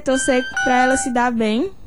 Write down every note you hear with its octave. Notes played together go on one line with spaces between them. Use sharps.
G6
G5 F#6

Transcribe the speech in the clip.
Torcer pra ela se dar bem.